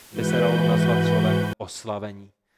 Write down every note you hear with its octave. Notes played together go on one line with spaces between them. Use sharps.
G#2 E3 F#4 B4 G6